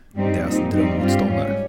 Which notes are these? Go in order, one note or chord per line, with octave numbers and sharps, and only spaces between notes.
G2 G3 C4 D#4
A#2 G3 C4 D#4
G#2 G3 C4 D#4
G2 G3 C4 F4
G#2 G3 C#4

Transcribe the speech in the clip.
deras drömmotståndare.